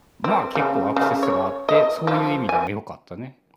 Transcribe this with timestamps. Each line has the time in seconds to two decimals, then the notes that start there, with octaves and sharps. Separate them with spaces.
0.24 C4
0.55 C#3
0.96 C#3
1.23 C#5
1.69 D#5
2.07 F3
2.49 G#5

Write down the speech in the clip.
まあ結構アクセスがあってそういう意味でも良かったね。